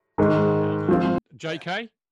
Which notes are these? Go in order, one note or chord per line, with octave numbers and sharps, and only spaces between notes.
G#2 D#3 G#3
F3 C4 F4